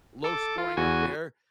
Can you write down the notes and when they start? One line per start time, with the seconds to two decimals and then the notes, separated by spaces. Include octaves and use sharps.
0.24 A4 D6
0.58 F4
0.77 E2 F#4 G#5